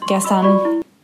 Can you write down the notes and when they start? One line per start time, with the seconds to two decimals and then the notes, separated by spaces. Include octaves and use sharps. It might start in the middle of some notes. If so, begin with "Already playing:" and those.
0.02 C6 C#6
0.24 D#5 B5 E6
0.42 F4 F#4 D5 B5 C#6
0.65 E4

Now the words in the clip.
gestern